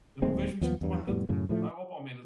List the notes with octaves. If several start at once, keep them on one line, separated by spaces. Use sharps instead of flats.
D1 D#2 G#3 C4
D#2 F3 B3
E2 G2
F2 A2 G3 B3
F#2 A2 C#3
A2 F3 A3